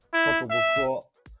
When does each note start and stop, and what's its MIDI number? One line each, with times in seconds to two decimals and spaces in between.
0.14 0.39 64
0.51 0.85 76